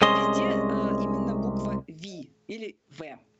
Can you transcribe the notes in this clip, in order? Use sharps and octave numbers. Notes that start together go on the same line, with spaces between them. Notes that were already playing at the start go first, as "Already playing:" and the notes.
C2 C3 G#3 C#4 D#5 C6